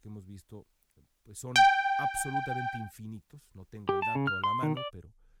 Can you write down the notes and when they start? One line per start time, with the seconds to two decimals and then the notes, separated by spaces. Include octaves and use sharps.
1.56 G5
3.89 G4
4.02 A5
4.15 C#3
4.27 F6
4.44 C6
4.63 D#3
4.77 D5